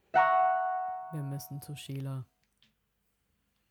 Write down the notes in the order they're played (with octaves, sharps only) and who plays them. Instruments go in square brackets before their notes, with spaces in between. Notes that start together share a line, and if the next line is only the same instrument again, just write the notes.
[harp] E5 F#5 A#5 C#6